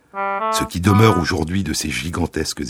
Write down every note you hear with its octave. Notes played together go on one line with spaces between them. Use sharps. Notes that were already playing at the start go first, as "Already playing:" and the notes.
G3
A3
B3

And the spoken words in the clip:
Ce qui demeure aujourd'hui de ces gigantesques